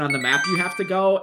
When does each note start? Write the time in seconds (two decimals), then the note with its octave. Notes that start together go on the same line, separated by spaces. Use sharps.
0.10 C#7
0.21 B6
0.33 G6
0.44 D6
0.56 D7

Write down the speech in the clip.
on the map you have to go